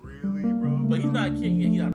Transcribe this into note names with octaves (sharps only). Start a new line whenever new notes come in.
C2
G3
A#3
C#3
A3
D4
D2
F3
A3